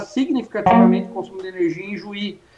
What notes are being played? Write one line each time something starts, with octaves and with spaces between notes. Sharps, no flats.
F#3 A#3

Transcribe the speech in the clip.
significativamente o consumo de energia em Juí.